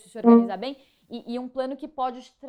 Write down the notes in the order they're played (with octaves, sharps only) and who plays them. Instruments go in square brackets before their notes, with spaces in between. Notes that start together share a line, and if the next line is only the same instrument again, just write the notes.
[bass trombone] A#3